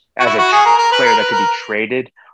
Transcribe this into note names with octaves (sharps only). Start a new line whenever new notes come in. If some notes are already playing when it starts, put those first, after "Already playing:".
F#4
E4
F#4
G#4
A#4
A#4
B4
A#4
B4
A#4